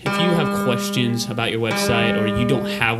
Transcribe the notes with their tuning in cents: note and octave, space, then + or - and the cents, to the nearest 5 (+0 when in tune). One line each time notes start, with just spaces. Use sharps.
G3 +40
G3 +45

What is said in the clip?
if you have questions about your website or you don't have